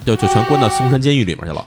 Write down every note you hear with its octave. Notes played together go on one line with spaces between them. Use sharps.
F#4 G4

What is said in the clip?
就就全关到松山监狱里面去了。